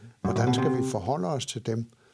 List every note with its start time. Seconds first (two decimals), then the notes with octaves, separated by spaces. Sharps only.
0.25 F#2
0.36 A2
0.47 B2
0.58 C3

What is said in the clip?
Hvordan skal vi forholde os til dem,